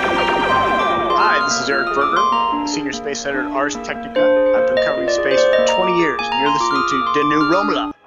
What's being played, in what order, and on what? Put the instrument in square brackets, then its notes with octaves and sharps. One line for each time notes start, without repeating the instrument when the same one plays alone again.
[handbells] F4
A#5
G#4
A#3 C6
A#3
D6
F4
G#4 C6
F6
D#6
A#3
F6
A#3
F4 F6
D#6
G#4
D6
A#3 C6
A#3 A#5
D4
G#4
A#3
A#3
D4
G#4
A#3
A#3
D4 C5
G#4
C5
A#3
A#3 D#5
F4
D5
G#4
C5
A#3 D5
D#5
A#3
A#5
F4 D6
G#4
A#3 G#5
A#5
A#3
C6
F4 D6
F6
D#6
G#4
D6
A#3
C6
D4 D6
G#4 F6
D#6
D4